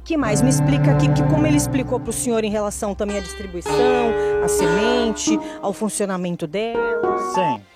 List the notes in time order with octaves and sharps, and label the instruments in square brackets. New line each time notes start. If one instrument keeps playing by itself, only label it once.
[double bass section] B1 D3 C4
[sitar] G4
D3 G#4
A2 G3 D4
[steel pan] D#4
A#4
F#4
A5